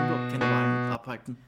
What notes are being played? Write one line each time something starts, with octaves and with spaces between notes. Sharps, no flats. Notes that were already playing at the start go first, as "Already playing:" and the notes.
Already playing: B2 F#4
B2